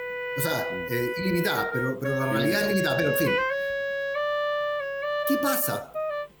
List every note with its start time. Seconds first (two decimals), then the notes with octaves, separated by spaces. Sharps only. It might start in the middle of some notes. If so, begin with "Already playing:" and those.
Already playing: B4
0.90 B4
1.55 A#4
1.71 A#4
2.04 C#5
2.21 C#5
3.27 B4
3.38 C5
3.50 C#5
4.15 D5
4.80 C#5
5.03 D5
5.24 D5
5.46 D5
5.62 D5
5.95 D#5
6.10 D5